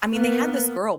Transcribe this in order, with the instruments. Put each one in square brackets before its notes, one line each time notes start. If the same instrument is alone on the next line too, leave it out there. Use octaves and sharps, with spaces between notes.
[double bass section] A#3 [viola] B3